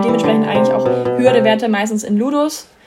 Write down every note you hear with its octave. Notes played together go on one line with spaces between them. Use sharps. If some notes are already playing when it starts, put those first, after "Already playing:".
Already playing: G3 A3
E3
D3
C3
B2
B2
C3